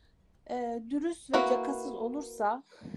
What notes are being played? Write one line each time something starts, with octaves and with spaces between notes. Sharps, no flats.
A#3 E4 F#4 B4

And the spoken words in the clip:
e, dürüst ve cakasız olursa